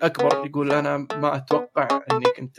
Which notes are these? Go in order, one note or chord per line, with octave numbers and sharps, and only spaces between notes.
B3
C#3 C#4
A3
A3
B3
C#3 C#4
A3 A4
B4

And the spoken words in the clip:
أكبر يقول أنا ما أتوقع إني كنت